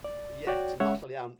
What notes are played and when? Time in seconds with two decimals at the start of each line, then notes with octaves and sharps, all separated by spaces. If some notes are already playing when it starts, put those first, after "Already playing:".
0.04 D5
0.47 F#4 C#5 D5 G5
0.80 G#3 C#4 C#5 E5 F#5